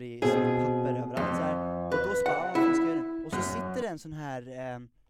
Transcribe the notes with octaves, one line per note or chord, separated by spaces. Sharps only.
B2 C4 G#4
F2
B4
F#5
E4
F#2